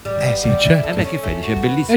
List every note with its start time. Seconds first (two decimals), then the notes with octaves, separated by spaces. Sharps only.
0.05 G3
0.24 B3
0.44 G3
0.65 E4
0.83 A4
1.04 C#4
1.23 A3
1.43 F#4
1.62 B4